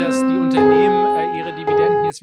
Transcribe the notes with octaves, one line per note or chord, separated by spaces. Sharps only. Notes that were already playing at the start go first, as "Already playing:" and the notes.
Already playing: C4
G#4
G#4